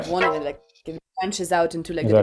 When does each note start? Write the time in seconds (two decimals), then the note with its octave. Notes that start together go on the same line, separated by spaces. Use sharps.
0.21 A#4 C#5 E5 G5 B5 C6